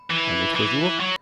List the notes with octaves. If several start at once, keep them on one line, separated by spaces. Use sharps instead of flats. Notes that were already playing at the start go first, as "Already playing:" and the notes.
E3
E3
F#3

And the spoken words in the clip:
Un autre jour,